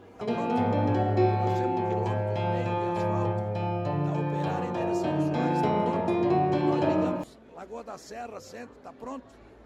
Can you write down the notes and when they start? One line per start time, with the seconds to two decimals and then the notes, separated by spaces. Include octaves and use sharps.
0.21 G#3
0.27 F3 A#3
0.50 B3
0.57 G#2
0.73 D4
0.87 G#2
0.94 F#4
1.17 F3 F#4
1.47 F3
1.77 G#2
2.06 G#2
2.36 F3
2.66 F3
2.96 G#2
3.25 G#2
3.55 F3
3.85 D3
4.14 F3
4.44 F#2
4.74 F#2 F4
5.03 D3 D#4
5.34 F3 B3
5.63 F#2 G#3
5.86 A#3
5.93 F#2
6.08 F4
6.23 D3
6.30 F#4
6.52 F3 D4
6.72 D4
6.82 F#2 D#4